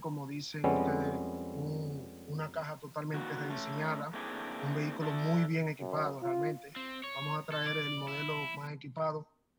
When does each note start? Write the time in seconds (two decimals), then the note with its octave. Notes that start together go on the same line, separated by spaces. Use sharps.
0.64 F2 G3 G#3 B3 C#4
3.14 D#3 A#3 F#4
3.50 A3 C#4
4.13 A3 A#3 C4 D4 E4 G#4
5.01 A4 D5 E5 G5 A5
5.80 F#2
6.22 F4
6.76 C4
7.04 C#5
7.52 A4
7.66 D5
8.08 E4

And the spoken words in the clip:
como dicen ustedes, una caja totalmente rediseñada, un vehículo muy bien equipado realmente. Vamos a traer el modelo más equipado